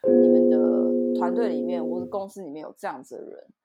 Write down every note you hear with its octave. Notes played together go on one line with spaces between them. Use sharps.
B3 F4 G#4 C5